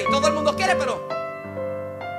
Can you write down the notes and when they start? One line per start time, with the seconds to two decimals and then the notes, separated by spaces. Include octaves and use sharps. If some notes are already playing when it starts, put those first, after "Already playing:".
0.06 F#2 A3 C5 C#6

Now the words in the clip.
Y todo el mundo quiere, pero